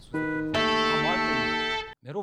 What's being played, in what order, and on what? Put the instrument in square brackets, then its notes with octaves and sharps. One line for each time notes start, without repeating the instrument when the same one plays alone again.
[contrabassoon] D#3 [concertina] B4
[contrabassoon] D#2 [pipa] A3 [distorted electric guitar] A4 [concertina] E5 G5